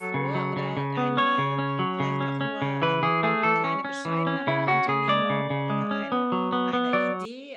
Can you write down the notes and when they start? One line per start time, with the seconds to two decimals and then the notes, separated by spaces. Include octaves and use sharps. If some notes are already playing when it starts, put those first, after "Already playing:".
Already playing: F#3 A4
0.14 C#3
0.35 F#3
0.56 C#3
0.77 C#3
0.97 B3
1.17 C#4 C#5
1.38 C#3
1.59 C#4
1.79 F#3
2.00 C#3
2.21 C#4
2.41 C#4
2.62 C#3
2.82 E3 B4
3.03 E3 G#4
3.23 A3 G#4
3.43 E3 A4
3.64 C#4
3.85 C#4
4.05 E3
4.27 C#4
4.47 C#3 E4
4.67 C#4 F#4
4.88 C#3 G#4
5.08 G#3 D5
5.30 C#3
5.50 C#3
5.70 G#3
5.91 C#4
6.12 B3
6.32 F#3
6.52 B3
6.73 B3
6.93 F#3 D5